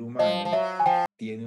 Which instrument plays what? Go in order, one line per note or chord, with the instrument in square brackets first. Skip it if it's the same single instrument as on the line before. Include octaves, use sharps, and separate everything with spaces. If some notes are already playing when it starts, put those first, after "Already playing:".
[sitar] F3 [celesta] D#5
[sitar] F3
[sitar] F#3 [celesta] E5
[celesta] G#5
[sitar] F3 [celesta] G5